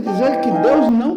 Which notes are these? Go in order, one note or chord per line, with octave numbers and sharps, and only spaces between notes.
G4 A4 D#5
E3
D#4 E5 F5 G#5
G#4 A#5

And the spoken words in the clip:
dizer que Deus não